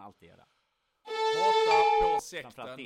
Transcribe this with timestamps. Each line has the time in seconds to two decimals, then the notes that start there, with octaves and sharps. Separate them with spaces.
1.11 A4
1.71 G#5